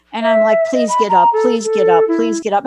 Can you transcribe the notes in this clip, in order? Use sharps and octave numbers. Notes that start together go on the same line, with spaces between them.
E5
D#5
B5
A#5
A4
A4
E4